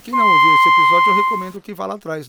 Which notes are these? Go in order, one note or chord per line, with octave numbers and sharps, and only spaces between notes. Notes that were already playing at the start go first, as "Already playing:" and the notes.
C6